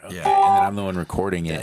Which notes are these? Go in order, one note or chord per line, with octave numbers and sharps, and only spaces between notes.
G4 G#5
B5